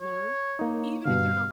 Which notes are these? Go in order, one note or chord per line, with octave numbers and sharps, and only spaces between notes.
C#5
A#3 D#4
G2 B2 D3 F5